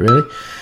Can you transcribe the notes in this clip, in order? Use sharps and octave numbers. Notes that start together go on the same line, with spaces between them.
E6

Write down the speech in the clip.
Really.